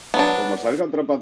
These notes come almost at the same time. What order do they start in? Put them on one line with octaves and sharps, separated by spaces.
B3 F#3 D4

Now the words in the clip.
Como salga otra